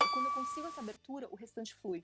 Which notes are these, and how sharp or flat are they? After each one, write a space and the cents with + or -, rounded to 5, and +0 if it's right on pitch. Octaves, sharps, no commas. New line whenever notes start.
D6 -30